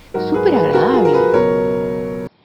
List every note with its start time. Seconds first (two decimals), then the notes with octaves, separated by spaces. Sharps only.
0.14 G#2 F#3 F#4 A#4
0.34 G#4 B4
0.54 G#4 B4
0.73 F#4 A#4
0.93 F4 G#4
1.05 A#4
1.13 G#4 B4
1.33 C#2 B2 F#3 A#4 C#5